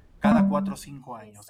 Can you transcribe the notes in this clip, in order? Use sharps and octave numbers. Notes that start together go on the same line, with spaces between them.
G#3
A#3
G3